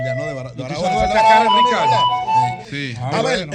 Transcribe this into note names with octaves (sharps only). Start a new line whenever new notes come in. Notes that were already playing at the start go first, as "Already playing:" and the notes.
Already playing: E5
F#5
A5
B5
A5
B5
F#5
A5
F#5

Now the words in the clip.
Ilianop de, Bara- de ¿Y tú Barahona. a. Ah, A ver, bueno.